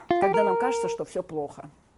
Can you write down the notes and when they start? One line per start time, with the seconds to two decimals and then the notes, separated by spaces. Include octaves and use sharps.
0.11 F4
0.22 G4
0.34 A#4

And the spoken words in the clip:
когда нам кажется, что все плохо.